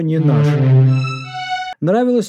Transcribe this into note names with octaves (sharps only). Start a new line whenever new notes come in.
D3
C3
E6
F#5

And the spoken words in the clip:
не наше. Нравилась